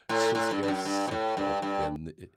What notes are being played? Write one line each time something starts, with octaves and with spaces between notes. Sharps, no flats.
A2
A2
G2
G2
F#2
G2
B2
A2
G2
G2